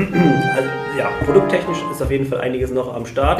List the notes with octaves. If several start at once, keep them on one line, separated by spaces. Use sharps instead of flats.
C3 G5
G#4 A#4
D4 E4 F4 G#4
A2 D4 G#5 C6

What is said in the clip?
Also ja, produkttechnisch ist auf jeden Fall einiges noch am Start.